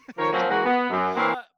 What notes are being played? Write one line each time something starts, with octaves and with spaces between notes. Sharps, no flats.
D#3 F3 A#4 C#5
F3 F#3 A#3 C4 C#4
E3 G#3 A#3 F#4
B3
F#2
E3 A#3 C4 D4 C#5 F5